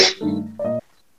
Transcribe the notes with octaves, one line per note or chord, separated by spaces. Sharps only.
G2 D#3 A3
D5
A#2 D#5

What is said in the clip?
É,